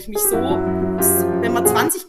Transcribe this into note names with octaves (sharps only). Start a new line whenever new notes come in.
G#4
G4
F#2 E4 F#4
F#3
F#2
F#3
F#2 F4 G4
F3
F#2
F3
A#2 F#4 G#4